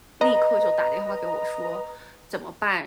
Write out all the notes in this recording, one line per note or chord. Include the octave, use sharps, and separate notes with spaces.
B4 D#5 A#5